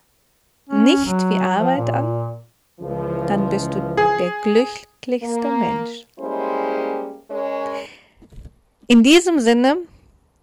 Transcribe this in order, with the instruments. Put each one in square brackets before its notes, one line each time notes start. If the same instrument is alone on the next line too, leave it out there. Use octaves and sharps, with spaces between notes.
[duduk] C#4
F#3
F3
A#2
[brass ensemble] C#2 E3 F3
[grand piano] G#4
[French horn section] A#3
G3 G#3 A#3 C#4 E4 C5
G#3 C#4 A#4 C#5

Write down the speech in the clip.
nicht wie Arbeit an, dann bist du der glücklichste Mensch. In diesem Sinne